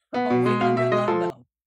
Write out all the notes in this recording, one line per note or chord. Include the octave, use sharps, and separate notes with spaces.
B3
B2
G#3
B2 F5
B2 E5
G#3 D#5
F3 A4